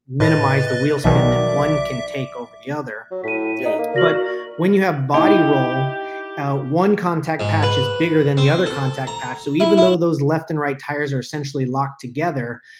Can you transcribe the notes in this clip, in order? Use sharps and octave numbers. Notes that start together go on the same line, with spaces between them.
A2 B4 D#5 A6
B1 B2 D#3 D5 E5
F#3
A2 B6 D#7
D#4
A#3
F#4 A#4 D5 A#6 F#7
D#4 E4 G4
G#2
B4
C4
A4
A#5
E4
E4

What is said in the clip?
minimize the wheel spin that one can take over the other. Yeah. But when you have body roll, uh, one contact patch is bigger than the other contact patch. So even though those left and right tires are essentially locked together,